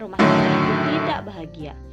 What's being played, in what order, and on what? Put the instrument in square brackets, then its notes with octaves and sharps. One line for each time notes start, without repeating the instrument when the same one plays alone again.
[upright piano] F#2 A2 D3 D#3 F#3